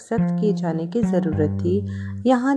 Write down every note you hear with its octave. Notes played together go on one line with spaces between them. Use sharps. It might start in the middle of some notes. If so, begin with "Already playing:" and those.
F3
F#3
G2